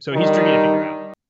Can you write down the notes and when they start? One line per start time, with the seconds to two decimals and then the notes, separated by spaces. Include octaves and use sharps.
0.13 D3 D#3 G3 D#4